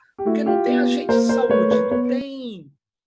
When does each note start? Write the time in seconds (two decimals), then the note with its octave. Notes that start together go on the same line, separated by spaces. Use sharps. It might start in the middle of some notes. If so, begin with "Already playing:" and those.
0.18 G4
0.25 A3 E4 F#4
0.46 F4 G4
0.67 B3
1.09 A#3 A#4 C5
1.29 A#4 C5
1.49 A3 B4 C#5
1.71 B4 C#5
1.91 B3 B4 C#5